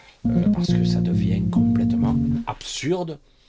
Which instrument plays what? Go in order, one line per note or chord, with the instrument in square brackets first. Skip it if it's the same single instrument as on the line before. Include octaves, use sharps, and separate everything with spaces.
[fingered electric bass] A#1 A#2 A#3
F3
G#3
F3
A#1 A#2 F3
A#1 G#2
A#1 G#2 A#3
F1 D#2 C#3